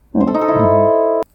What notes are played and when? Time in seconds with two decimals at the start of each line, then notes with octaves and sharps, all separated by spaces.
0.20 C5
0.27 A4
0.34 D#4
0.41 A4
0.48 E4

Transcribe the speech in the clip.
嗯嗯哼，